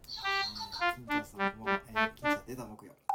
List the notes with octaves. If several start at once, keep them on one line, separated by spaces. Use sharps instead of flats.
G4
F4
D4
G3
G3
A3
D4